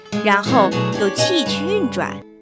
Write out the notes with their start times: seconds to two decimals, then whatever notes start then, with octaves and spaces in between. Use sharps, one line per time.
0.12 G#3
0.46 E3 F#3 G#3 C4 C#4
0.71 B2 F#3 A3 D4 G#4
0.92 C#4 D4 G4
1.17 D4 C#5 D#5 G#5
1.46 G2 C#3 B4